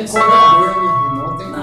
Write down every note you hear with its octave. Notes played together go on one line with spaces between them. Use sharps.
E5 C#6